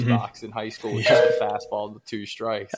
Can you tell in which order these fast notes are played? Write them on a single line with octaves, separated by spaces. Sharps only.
D#5 D5 A#4 B4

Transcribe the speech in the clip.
mm-hmm. box in high school with yeah. just a fastball to two strikes.